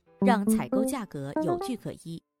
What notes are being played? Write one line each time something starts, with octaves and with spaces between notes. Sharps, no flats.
G3
A3
C4
D#4
F4
G4